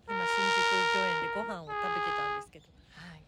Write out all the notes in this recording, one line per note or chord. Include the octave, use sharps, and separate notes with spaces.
A#4
G#4